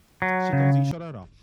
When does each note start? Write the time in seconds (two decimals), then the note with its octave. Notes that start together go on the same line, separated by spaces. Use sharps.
0.22 F#3
0.53 C#3